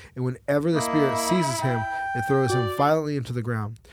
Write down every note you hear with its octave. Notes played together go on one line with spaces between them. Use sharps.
A#3 E4 D#5
G5
F#4 D5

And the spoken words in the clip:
and whenever the spirit seizes him, it throws him violently into the ground.